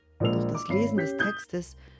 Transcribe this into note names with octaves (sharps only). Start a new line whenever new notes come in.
A#1 F3 G#3 A#4 E6 F7
D6
G#1 C#5 B5 C7
C#4 G4 G6 B6
D#6 G6 G#6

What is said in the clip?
Doch das Lesen des Textes